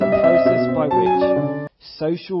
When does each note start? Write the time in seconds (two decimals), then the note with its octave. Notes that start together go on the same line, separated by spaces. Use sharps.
0.01 G3 E5
0.12 D#5
0.23 C4 E5
0.35 D#5
0.45 B2 E5
0.68 C4
0.91 F#3 A5
1.06 G#5
1.13 C#4
1.21 D5
1.36 D3